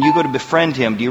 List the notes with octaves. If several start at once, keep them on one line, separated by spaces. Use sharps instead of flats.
A5